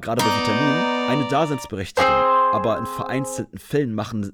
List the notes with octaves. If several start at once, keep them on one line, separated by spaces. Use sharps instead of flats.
B3 D#4 D5 A#5
C4 D#4 G#4 C5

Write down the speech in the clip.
gerade bei Vitaminen, eine Daseinsberechtigung. Aber in vereinzelten Fällen machen